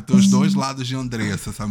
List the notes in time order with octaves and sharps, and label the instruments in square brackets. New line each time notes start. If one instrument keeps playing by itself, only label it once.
[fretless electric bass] G3